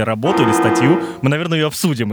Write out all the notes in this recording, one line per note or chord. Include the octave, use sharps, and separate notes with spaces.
F#2 A2 F3 F#3 B3 F4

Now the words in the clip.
работу, или статью, мы, наверное, ее обсудим.